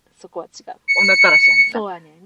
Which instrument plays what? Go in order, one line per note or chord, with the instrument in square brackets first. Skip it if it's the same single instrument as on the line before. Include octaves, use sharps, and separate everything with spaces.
[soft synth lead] C#7